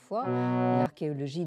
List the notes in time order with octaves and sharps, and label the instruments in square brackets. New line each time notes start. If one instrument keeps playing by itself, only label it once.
[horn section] B2 F#3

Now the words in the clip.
fois, l'archéologie